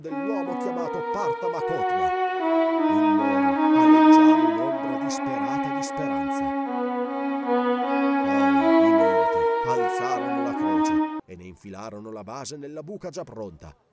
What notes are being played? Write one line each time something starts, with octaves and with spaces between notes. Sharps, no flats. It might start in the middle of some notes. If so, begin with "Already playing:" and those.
C#4
B3
A#4
F#4
E4
D#4
C#4
D#4
E4
C#4
C#4
B3
C#4
B3
C#4
C#4
E4
A#4
A#4
F#4
C#4
D#4